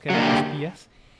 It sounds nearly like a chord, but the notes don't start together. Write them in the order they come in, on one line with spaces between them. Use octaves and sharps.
F#3 A#3 D3 G4